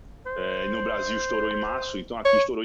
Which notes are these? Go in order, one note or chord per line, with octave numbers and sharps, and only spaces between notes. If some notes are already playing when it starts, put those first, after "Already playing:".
C5
C#5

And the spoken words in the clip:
É, no Brasil estourou em março, então aqui estourou